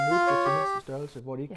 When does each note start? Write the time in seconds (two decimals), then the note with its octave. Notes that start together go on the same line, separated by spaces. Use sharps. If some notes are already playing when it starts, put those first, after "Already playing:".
Already playing: F5
0.11 F4
0.27 C#5
0.45 G4